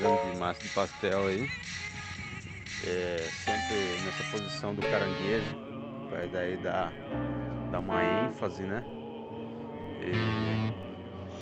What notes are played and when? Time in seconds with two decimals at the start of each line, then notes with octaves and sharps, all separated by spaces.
0.03 A4 C#5 F5 A#5
3.48 C4 D5 G5
3.99 D3 D#5
4.82 D#3 A4 C#5
7.10 B1 D4 C5
7.90 E3 A3
10.13 A2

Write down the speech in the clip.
anos de massa de pastel aí. É, sempre nessa posição do caranguejo. Vai daí dar, dar uma ênfase, né? E